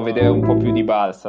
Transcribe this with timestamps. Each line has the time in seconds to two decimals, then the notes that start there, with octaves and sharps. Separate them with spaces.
0.19 A1 A2 F#3 D4
0.43 E4
0.66 E4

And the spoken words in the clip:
vedere un po' più di Barça